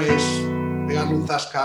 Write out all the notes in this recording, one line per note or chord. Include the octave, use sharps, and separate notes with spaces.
F#2 D#3 B3 F#4 A4 B4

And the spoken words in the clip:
es pegarle un zasca